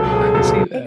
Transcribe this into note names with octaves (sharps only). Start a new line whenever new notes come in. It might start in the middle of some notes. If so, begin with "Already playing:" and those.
Already playing: C#2 B2 F#3 A4
G#4
C#2 B2 F#3 A4